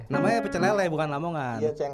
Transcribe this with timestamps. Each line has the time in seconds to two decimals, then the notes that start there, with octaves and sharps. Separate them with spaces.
0.13 C#3 G#3 B3 C#4 F#4
0.57 C#3 G#3 B3 F#4